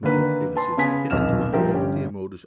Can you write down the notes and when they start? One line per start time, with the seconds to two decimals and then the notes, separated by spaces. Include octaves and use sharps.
0.03 D3 D#3 A#3 B4
0.56 B4 A5 C6
0.77 C#3 B3 G#5 B6
1.10 D#1 B1 F2 F6 E7
1.53 A#2 F3 G3 A#4 E5 G5
1.73 G1 C#4 G4